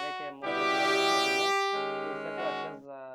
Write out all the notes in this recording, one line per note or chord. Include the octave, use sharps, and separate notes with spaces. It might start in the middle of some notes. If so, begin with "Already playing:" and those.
Already playing: F#4
B2 G3 B3 E4 G4
D#3 G#3 C#4
F#4